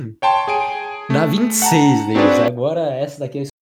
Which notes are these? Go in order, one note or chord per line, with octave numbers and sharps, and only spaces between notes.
C#5 G5 A5 C6
G#4 G#5 D7
A3
F#5 A5 A#5
C4 D4 F#4 G#4 B4 D5